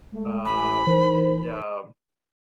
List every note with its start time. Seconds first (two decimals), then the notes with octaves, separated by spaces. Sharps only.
0.13 G#3 A3
0.45 A1 G#5 B5
0.87 E3 D#4 A#4 C5